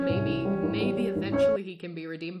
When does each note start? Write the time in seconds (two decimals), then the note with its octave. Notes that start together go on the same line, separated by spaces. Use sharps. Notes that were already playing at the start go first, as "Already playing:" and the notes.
Already playing: C#4 C#5
0.10 C2
0.27 E3
0.45 G3
0.63 A1
0.80 G3
0.97 G3
1.16 A1
1.32 C#4 C#5